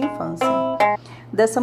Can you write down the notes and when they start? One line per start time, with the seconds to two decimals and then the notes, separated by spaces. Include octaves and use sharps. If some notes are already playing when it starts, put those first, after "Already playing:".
0.02 G#3
0.41 C4 E4
0.80 G#3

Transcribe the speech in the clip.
infância. Dessa